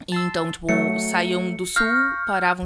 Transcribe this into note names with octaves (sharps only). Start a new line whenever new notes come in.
A5 C6 E6
F#3 A3 C#7
F5 C#6 F6 G6 A#6